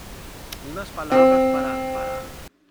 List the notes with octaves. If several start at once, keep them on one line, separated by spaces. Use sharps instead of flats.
C4